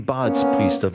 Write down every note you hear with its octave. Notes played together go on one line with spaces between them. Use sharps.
A#3 B3 C#4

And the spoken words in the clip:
Baalspriester.